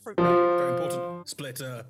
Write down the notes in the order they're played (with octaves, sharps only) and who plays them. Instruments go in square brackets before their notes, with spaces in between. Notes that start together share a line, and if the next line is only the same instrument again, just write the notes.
[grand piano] F3